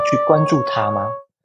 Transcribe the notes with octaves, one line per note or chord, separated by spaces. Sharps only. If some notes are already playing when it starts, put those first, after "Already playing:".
Already playing: D5
C#5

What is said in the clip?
去关注他吗？